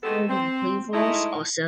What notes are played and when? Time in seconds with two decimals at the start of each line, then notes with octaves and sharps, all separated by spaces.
0.03 G#3 A3 B3 D#4 G4 A4
0.28 C4
0.93 G#3 A3 D#4 E4